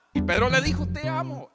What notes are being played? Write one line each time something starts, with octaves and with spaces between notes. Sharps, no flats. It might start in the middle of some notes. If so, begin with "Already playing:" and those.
E2 G3 B3 D4
A1 F#2 G3
D3 E3
F1 F2 F3 F#3
C3